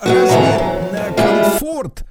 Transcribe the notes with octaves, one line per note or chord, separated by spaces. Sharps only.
F#3 B3 F#4
D#2 G#2 D3 E3 B3 A#5
F#3
F2
G3 G#3 E4 F4